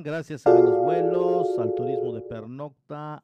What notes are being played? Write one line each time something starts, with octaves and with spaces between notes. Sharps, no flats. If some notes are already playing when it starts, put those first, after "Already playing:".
F4 F#4 G#4 A4 D5 F5